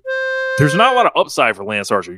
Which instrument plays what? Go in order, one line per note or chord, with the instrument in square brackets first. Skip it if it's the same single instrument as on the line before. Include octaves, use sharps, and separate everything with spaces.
[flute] C5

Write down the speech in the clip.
there's not a lot of upside for Lance Archer.